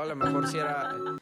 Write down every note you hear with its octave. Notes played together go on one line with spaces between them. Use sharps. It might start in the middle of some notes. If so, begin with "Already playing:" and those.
D#3 C#4 F#4 E6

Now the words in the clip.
a lo mejor sí era